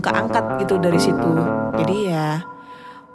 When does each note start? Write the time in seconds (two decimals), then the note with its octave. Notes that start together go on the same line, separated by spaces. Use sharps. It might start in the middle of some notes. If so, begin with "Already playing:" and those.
Already playing: G2 D#3 F#3
0.09 A2
0.30 A2
0.50 C3
0.71 G2
0.91 G2 D3 A3 C4
1.18 A#2
1.37 A#2
1.46 A2
1.73 A2